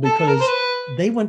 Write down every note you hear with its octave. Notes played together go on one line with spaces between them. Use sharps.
A4
A4
A#4
C5
B4